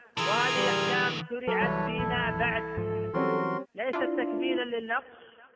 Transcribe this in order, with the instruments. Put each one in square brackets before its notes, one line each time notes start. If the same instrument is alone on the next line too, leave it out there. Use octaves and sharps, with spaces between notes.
[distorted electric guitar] D3 E3 [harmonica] F4 A#4 [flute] G#4
[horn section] G3
[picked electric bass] F#3 [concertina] A#3 A#4 [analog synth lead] A4
[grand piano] C2 E3 [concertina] B4 C#5
[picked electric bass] E1 A#1 F2 [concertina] E4
[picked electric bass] G#2 F3
[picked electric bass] E3 F#3 [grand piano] G3 C4 C#4 [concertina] F#4 A#4 C6
[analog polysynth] D4 E4 F4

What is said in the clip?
وهذه أحكام شرعت فيما بعد. ليست تكميلا للنقص.